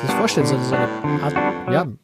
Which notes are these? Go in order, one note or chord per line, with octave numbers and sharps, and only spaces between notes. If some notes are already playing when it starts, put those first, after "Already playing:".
Already playing: A#2
G3 B3 D4 F#4
G#2
A2 D3
G3 B3 D4 F#4
F2 D3
G3 B3 D4 F#4
F#3